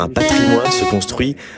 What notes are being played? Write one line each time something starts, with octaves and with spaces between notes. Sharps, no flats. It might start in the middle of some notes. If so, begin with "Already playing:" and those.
D#4
C#4
F#4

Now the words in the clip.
un patrimoine se construit